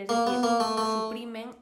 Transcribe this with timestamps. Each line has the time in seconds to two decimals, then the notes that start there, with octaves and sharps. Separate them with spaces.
0.09 A#3
0.27 B3
0.43 A#3
0.60 A3
0.78 A3